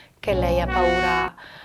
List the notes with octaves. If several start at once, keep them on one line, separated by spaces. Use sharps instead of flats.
B1 A2 C#4
B3 F#4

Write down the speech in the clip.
che lei ha paura